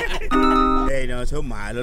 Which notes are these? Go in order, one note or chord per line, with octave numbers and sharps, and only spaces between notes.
C4 D#4 G4 D#6
E6
D#6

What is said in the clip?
Ey, no, eso es malo.